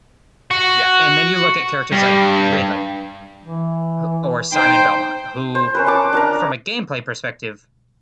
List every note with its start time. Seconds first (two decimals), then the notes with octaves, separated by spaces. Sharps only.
0.51 F#4
1.92 G2
3.45 E3
4.52 D#4 C5 G5
5.55 C5
5.75 C#4 A#4 B4
5.86 F#5 A5 D6
6.13 D4 A#4 A#5